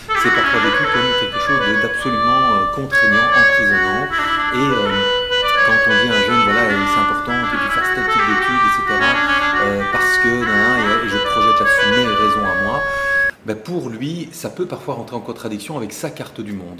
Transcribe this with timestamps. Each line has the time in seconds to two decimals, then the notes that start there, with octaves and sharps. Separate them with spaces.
0.09 A4
0.15 G4
0.20 E4
0.24 F#4
0.34 E4
0.44 C#4
0.54 D4
0.64 B4
0.74 C#5
0.84 A4
0.94 B4
1.33 D5
1.46 C#5
1.60 B4
1.73 C#5
2.00 D5
2.92 C#5
3.12 D5
3.32 C#5
3.72 F#4
4.11 E4
4.19 D4
4.24 E4
4.37 D4
4.51 D4
4.70 B4
4.86 A4
4.90 B4
5.30 B4
5.43 D5
5.56 C#5
5.69 C#5
5.89 B4
6.10 B4
6.29 A4
6.49 F#4
6.68 D4
7.28 E4
7.42 D4
7.55 C#4
7.68 E4
7.81 F#4
7.94 F#4
8.08 A4
8.19 G4
8.30 F#4
8.40 G4
8.87 F#4
9.00 C#4
9.14 D4
9.26 C#4
9.40 D4
9.53 F#4
9.79 G4
9.92 F#4
10.41 E4
10.46 F#4
10.77 D4
10.85 E4
11.12 B4
11.25 D5
11.64 C#5
11.78 B4
11.91 B4
12.04 D5
12.44 C#5